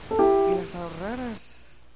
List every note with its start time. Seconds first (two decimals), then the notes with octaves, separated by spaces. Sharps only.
0.11 A4
0.19 E4 G4